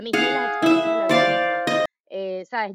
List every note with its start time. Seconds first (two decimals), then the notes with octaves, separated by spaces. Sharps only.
0.13 G#4 F5 F#5
0.62 E4 E5
1.09 C5 D5 F5
1.67 D#5